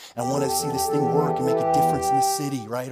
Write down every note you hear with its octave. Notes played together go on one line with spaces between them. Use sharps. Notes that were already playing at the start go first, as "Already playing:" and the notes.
E2 G4
A4
E2 G4
A4
G4
E2
A4
G4
E3
A4
G4
E3 A4
G4
E2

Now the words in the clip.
And I want to see this thing work and make a difference in the city, right?